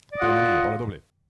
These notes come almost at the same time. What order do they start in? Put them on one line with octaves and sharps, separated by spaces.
D5 D#5 F#5 F4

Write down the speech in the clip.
teeme nii, ole tubli.